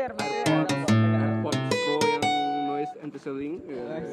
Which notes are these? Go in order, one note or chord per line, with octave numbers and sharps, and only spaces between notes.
G#4
D#3
C#3
A2
C3
B4
A#4
F#5